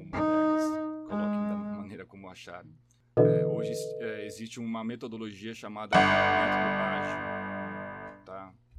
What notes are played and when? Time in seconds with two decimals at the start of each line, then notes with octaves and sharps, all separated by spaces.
0.13 D#4
1.10 G#3
3.17 B2 D3 E3 A4 B4 D#5
5.93 G1 F#5